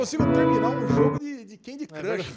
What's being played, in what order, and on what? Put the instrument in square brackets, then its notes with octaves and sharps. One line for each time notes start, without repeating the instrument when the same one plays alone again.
[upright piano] C#3 [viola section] A#3 E4 B4
[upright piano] C#3
D3